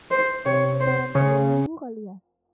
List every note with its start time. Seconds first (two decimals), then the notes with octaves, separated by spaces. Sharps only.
0.11 C5
0.46 C3 C#5
0.80 C5
1.15 C#3 C#5